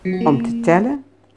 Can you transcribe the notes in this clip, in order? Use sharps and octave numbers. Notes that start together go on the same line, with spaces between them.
F#3
F#4
A#3